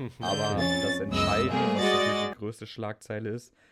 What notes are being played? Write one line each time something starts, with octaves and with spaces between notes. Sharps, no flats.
D3 G6
F2 C#4 A6
C#2 F#2 G#3 B3 D#5 E6
G3 A3 A#3 C4 G#4
G#3 F#4 D5 D#5 A6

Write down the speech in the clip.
Aber Okay. das Entscheidende, was natürlich die größte Schlagzeile ist,